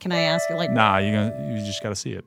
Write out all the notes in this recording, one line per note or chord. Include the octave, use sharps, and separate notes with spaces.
D5 E5